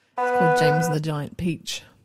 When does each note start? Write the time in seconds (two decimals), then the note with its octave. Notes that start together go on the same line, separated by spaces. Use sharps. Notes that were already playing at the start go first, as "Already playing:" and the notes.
0.18 B3 B4